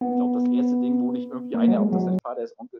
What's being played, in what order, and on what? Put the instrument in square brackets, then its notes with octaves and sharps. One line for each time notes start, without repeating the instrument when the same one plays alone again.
[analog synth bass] B3
A#3
F#3
G#3
F#3